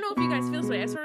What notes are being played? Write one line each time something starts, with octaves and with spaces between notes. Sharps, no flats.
B2 B5 C#6
G#3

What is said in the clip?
know if you guys feel this way. I sort